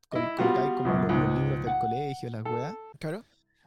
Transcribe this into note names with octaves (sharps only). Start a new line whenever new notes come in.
E4 D#5
G3 B3 F4 F#4
C#2 F#2
C#2 G#2
F#5
A4